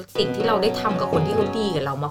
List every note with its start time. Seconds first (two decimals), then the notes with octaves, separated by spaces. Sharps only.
0.15 B2 B4
0.40 F#3 C#4
0.65 B2
0.89 F#3 C#4
1.13 B2 G#4
1.38 F#3 C#4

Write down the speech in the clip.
สิ่งที่เราได้ทำกับคนที่เขาดีกับเรา